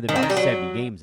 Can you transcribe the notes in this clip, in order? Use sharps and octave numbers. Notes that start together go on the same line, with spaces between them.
D#3
C4
D#3
G3
F#3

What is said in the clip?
than about 70 games